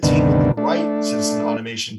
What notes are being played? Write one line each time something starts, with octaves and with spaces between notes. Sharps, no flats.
D2 G2 C3 D#3 B3 D4
A3 D4